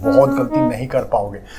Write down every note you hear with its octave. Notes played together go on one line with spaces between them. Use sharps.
C#4
C#4
D#4